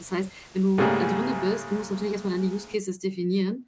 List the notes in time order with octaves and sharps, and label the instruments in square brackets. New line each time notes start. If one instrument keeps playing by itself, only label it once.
[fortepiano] G#2 C#3 G3 A3 A#3 G#4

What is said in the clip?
Das heißt, wenn du da drinne bist, du musst natürlich erstmal deine Use Cases definieren,